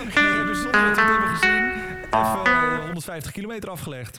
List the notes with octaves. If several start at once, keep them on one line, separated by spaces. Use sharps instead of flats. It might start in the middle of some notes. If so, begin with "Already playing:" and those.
D4
G#3
A3
F#4
A2
B3